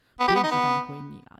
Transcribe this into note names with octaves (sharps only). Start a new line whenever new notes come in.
B3
G4
B3
D#4
B3